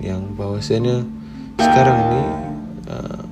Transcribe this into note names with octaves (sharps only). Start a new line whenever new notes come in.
D#2 D#3 E5 G5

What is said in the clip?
yang bahawasanya sekarang ni uh,